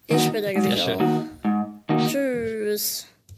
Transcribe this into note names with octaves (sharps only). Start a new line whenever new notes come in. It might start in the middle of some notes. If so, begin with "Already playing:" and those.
D#3 A#3 D#4 F#4
G#2
D#3 A#3 D#4 F#4
G#2
D#3 A#3 D#4 F#4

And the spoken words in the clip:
Ich bedanke mich auch. Tschüss.